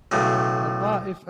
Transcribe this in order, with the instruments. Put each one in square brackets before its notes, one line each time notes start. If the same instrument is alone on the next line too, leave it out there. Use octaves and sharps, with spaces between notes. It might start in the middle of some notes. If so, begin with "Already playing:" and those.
[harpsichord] B1 A2 C#3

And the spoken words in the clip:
القائف